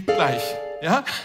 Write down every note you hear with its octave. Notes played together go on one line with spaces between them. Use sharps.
G#4 A4 D5 F5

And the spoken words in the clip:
gleich. Ja?